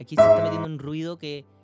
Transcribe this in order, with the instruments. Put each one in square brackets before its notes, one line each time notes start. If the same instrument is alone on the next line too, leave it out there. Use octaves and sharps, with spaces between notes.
[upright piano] G#2 E5